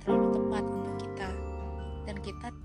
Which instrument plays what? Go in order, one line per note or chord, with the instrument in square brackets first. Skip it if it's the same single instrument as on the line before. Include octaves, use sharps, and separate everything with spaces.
[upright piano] G3 A#3 C4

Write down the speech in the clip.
terlalu tepat untuk kita. Dan kita